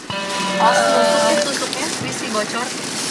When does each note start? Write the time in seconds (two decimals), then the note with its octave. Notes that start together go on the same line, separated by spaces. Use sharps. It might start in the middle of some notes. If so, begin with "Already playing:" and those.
0.10 D5 B5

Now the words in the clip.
Oh, tusuknya, tusuknya bisa bocor.